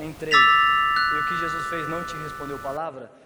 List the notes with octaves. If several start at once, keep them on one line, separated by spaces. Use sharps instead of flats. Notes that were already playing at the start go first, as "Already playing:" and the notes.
D6 E6 A6 B6 F7
F#6